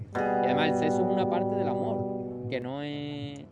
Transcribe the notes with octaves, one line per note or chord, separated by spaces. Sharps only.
B2 G3 G#4